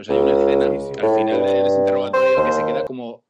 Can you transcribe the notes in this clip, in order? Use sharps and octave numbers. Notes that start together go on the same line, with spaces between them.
C#2
A2
G2
C5
D#2